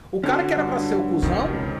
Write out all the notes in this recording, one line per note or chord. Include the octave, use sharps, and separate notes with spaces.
D3 C#4 D4 F#4
G2
F2 C3 D#3
C#2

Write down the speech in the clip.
O cara que era para ser o cuzão